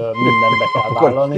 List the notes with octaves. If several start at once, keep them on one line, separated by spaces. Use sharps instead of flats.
C6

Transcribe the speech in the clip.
mindent be kell vállalni.